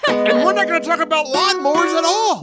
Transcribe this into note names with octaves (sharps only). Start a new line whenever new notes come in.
G#3 B3
F#4
F#4 D5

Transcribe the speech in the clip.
And we're not going to talk about lawnmowers at all.